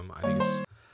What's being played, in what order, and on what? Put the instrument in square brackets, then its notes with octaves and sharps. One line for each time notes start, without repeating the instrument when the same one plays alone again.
[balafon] D#3 G3 A#3 [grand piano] C#5
[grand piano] C5